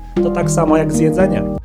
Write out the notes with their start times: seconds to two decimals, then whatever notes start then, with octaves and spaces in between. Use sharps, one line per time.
0.16 G3 F4
0.43 D#3
0.68 D#4
0.94 A#3
1.20 G3 G4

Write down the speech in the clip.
To tak samo jak z jedzeniem.